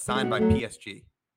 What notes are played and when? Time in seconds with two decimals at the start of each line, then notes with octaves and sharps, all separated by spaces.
0.08 G#3
0.15 G#4
0.23 B2 F#4
0.38 F#3 A3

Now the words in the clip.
signed by PSG.